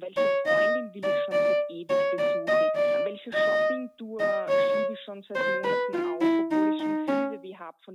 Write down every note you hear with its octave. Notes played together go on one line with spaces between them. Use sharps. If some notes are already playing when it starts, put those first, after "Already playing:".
C#5
D#5
D5
D5
C#5
D5
D#5
D5
D#5
D#5
C#5
C5
B4
F4
E4
D#4
D#4
C#4